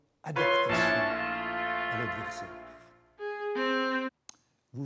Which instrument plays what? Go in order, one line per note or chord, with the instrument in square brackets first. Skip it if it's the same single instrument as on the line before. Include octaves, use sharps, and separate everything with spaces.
[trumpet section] A3 C6 [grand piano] F4 B4 C#5
[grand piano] A#1 E4 [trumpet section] C#4 D4 A5
[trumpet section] A3 F4
[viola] G#4
C4